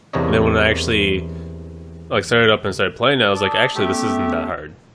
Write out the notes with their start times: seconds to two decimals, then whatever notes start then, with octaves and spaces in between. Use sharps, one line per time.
0.13 E2 C3 A#3 D4 C#5 D#5
3.34 D5 A5 D#6 E6
3.75 A3 B3 C#4 G4 E5 A#5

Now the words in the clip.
And then when I actually like started up and started playing it, I was like, actually, this isn't that hard.